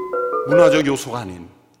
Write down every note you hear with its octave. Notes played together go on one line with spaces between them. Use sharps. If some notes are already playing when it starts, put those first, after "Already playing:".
Already playing: F#4
B4
A4
C5